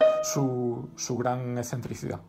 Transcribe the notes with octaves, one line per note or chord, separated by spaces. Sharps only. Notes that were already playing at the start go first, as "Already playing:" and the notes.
D#5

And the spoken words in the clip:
su, su, gran excentricidad.